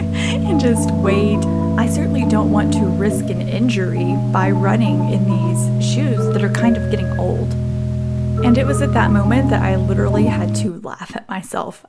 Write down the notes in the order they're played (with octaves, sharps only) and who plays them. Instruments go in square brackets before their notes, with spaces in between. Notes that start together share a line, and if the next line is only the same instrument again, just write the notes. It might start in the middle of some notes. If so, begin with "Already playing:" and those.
Already playing: [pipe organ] F#2 E3 A3
C#4
D4
F#4
E4
D4
B2 G#3
C#4
D4
D4
E4
A4
E2 B2 G#3 C#5
A4
G#4
E4
C#4
A2 G#3 D4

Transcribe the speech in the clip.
and just wait. I certainly don't want to risk an injury by running in these shoes that are kind of getting old. And it was at that moment that I literally had to laugh at myself.